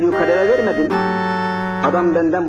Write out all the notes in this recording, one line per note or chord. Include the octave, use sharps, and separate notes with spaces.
G4 D#5 F5
F#3 G4 A4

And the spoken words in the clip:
diyor kadeve vermedim. Adam benden